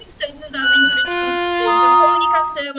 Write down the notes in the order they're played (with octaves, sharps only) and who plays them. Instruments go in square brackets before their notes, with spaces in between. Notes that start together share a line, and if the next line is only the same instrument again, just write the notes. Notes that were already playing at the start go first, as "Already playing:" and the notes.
[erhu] F#6
F4
[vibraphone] A#5 D#6